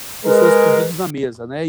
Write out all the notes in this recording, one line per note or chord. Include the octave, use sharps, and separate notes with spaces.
G#3 A#4 B4